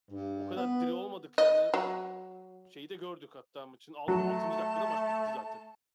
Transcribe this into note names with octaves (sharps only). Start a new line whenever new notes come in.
G2
B3
D#5
F#3
F#3 A3 A5